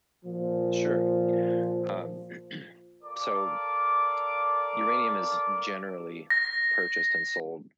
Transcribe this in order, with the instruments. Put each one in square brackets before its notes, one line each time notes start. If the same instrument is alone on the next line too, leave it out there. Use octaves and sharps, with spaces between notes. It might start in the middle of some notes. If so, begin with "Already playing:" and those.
[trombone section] A#2 F3
[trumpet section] A4 A#4 D5 F5 D6
[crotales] A#6